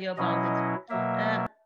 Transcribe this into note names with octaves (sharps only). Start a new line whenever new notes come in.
B2 F#3 C#4 E4 D#5
B2 F#3 A#3 E5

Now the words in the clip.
you about it. Uh,